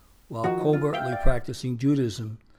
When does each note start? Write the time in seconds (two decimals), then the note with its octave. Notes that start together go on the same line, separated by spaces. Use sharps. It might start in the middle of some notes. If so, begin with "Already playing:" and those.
0.44 D#3 F3 D#4 F#4
0.73 F4
0.93 E5 F5 G5
1.12 D5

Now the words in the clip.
while covertly practicing Judaism,